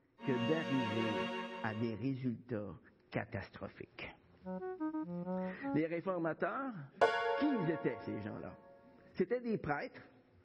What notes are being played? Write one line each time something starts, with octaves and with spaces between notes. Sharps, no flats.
F#3 A#3 C#5 A#5
F#3
F#4
D#4
D#4
F3
F#3
C#4
A4 A#4 C#5 F5 F#6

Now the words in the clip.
que d'arriver à des résultats catastrophiques. Les réformateurs, qui étaient ces gens-là? C'était des prêtres